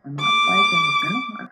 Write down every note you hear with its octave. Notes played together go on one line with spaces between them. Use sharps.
D6